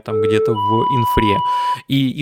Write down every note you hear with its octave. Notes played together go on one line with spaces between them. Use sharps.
A4
B5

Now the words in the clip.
там где-то в инфре, и